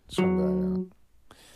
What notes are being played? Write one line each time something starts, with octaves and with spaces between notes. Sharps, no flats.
F#3